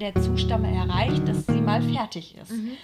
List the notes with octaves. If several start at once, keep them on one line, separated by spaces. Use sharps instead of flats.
D#2 A2 F#3
C#2 A2
D1 D3 D#3 F#3
A#2 D#3 A#3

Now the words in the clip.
der Zustand erreicht, dass sie mal fertig ist.